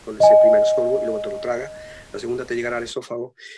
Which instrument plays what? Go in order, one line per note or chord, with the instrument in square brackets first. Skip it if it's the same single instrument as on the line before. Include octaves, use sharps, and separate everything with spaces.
[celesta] D#5 G#5